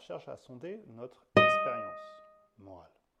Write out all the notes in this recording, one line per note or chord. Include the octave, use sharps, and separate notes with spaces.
D#5